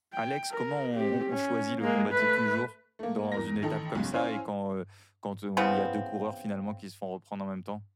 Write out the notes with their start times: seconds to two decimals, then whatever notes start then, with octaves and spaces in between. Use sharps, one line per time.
0.13 G5
0.51 A#4
0.94 C4 G4
1.29 C#4
1.82 G#3 A#3
2.12 A3 B4
2.99 A3 A#3
3.32 E2 A#4 A#6
3.62 A1 D#3 D#4 A4
3.95 B1 C#3 G#3
4.12 C#4 E4 C5 C#5 F5 G#5
5.57 C#3 E3 B3 C4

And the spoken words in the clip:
Alex, comment on choisit le combatif du jour? Dans une étape comme ça et quand euh, quand il y a deux coureurs finalement qui se font reprendre en même temps?